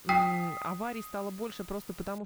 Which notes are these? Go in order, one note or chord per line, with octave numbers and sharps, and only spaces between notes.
G5 D#6 B6 C7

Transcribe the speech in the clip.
м, аварий стало больше просто потому,